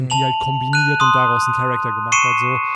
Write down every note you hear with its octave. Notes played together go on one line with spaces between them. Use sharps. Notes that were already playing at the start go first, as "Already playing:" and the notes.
A5 F7 F#7
F#6 D#7
C6 D#6
C#6 C7 C#7 D#7 E7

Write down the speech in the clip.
und die halt kombiniert und daraus einen Charakter gemacht hat. So.